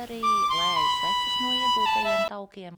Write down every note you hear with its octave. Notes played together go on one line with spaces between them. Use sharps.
D6
C6
B5
B5
A5
E5